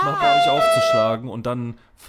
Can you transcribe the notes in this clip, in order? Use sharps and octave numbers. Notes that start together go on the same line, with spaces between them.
F5
E5